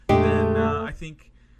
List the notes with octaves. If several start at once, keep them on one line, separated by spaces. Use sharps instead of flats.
F2 A#2 G#3 A3 D4 G4